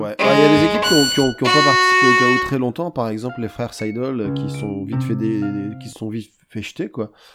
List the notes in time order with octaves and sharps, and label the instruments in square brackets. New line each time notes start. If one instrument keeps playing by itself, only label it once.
[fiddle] G#3
F#6
F#4
[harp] F5
C#7
C#2
D7
C3
F5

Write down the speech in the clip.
Ouais. Bah, il y a des équipes qui ont, qui, ont, qui ont pas participé au chaos très longtemps, par exemple les frères Seidel, euh, qui sont vite fait des, des- qui se sont vite fait jeter, quoi.